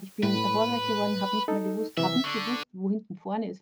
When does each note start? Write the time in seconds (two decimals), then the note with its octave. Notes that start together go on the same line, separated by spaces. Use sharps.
0.23 A2 B4
1.48 D#4 A4
1.97 C3 E3 E5
2.24 D3 C#6